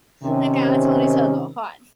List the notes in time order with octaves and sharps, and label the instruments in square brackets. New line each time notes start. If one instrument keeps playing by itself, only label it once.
[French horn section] C3 D#3 C#4